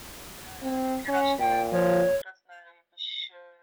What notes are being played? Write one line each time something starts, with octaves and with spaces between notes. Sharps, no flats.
C4
C#4
A#2 G5
F3 C#5